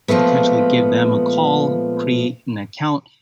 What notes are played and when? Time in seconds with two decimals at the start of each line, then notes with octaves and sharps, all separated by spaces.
0.08 A#2 F3 G#3 A3 B3